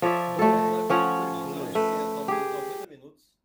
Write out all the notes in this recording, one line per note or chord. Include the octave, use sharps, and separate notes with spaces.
F3 C#5 D5 E5
A3 A4
F3 C#4 C#5 F#5
A3 B4
G4 G#4